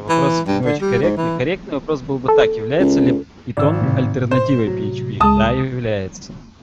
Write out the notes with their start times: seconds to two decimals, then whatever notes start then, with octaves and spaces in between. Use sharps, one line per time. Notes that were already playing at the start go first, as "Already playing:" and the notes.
0.09 E3
0.47 G2
0.65 D3
0.81 G3
1.02 G#2
1.17 E3
2.28 A4
2.79 C#2
3.57 G#1 D5 E6
3.81 A2 C3
4.31 C5
4.67 F#3
5.20 C#2 G#3 A5 D#6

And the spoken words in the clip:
Вопрос не очень корректный. Корректный вопрос был бы так. Является ли Python альтернативой PHP? Да, является.